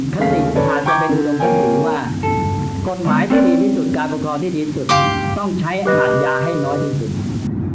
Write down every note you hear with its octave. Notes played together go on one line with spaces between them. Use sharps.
D#2 C#3 A3 F5 B6
C#4 A4 B4 C#5 D5
G5 A#5 C#6 D6 G6 G#6
D3
A#3 C4 A#4 C#5 G5 G#5
A4
D3 G#3 B3
C4 C#4 B4 D5
G4 F5 C6 D6
G4 B4 D#5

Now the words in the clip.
คติอาจจะเป็นอุดมคติว่ากฎหมายที่ดีที่สุดการปกครองที่ดีที่สุดต้องใช้อาจยาให้น้อยที่สุด